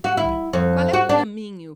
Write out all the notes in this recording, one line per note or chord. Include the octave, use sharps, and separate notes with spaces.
F#4
E4
F2
F#4
D4